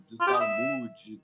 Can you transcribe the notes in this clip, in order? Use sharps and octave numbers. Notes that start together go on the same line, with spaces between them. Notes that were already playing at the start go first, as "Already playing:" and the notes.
F4
G4
D#5
E5